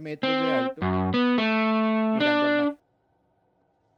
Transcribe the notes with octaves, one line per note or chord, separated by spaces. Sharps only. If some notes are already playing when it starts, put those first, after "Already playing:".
C4
F#2
B3
A3
D4